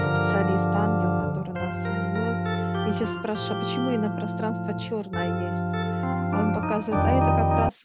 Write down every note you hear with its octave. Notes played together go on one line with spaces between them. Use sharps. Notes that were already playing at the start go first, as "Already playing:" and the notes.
Already playing: G2 D3 F3 A#4
G2 F3 C5
A#4
A#4
A4
G4
F4
A2 F3 G4
G2 F3 A4
A4
C4
D4
D#4
F2 D#3 G3 D4
D#4
D#4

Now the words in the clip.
специалист, ангел, который нас ввел. Я сейчас спрашиваю, а почему именно пространство черное есть? А он показывает, а это как раз